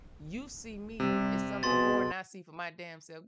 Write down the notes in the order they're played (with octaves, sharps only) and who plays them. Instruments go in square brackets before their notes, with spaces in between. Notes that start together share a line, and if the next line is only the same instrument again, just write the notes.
[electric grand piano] C3 [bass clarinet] G3
[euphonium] B2 [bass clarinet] G#4 [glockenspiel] C6 A6